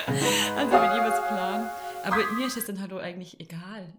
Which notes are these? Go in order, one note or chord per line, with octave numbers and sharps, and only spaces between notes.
C#3
G#2 B4
F#4 G#4 C#5 F5 G#5 D#6
C6 D6 D#6 G6 G#6 B6